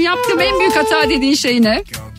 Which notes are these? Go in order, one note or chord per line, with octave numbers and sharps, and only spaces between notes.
B4
A#4
C4
C5
A4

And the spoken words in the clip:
Yaptığım en büyük hata dediğin şey ne?